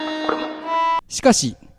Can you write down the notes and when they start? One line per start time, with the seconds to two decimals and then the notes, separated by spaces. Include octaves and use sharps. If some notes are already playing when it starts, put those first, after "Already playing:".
Already playing: D#4
0.64 E4